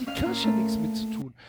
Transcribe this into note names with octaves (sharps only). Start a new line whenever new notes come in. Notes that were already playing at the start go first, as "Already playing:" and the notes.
C#4 F5
A#2
A3